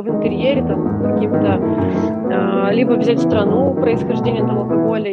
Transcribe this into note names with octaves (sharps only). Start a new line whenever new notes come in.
D#3 G#3 D#4
E2
D#3 A3
E2
D#3 A3
G#2
D#3 G#3 B3 D#4
G#2
D#3 G#3 B3 D#4
F#2
D#3 A3 E4
F#2
D#3 A3 E4
A2
F#3 B3
A2
F#3 B3
C#3
E3 B3 E4
C#3
E3 B3 E4
F#2
D#3 F#3
F#2
D#3 F#3
C#2
B2 A3
C#2
B2 A3
A2
E3 B3 E4
A2